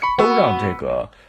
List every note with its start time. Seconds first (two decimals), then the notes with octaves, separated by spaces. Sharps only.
0.02 B5 C#6 C#7
0.18 B3 F#4 C#6 E6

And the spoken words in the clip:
都让这个